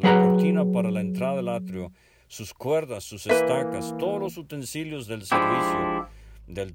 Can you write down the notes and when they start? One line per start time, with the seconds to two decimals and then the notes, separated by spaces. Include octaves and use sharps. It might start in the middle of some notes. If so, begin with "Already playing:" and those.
0.03 F#3 G#4 B4 F#5 A#5
3.29 E3 A#3 B4 E5
5.32 F3 G#3 D4 E4 G4